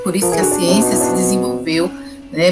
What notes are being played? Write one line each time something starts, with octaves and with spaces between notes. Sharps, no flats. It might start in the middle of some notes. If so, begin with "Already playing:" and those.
Already playing: B4
F3 A#4
E3 G#4
D3 F#4
D4
C#4
C3 D4
B2 D#4
E4
D4
C4
C#4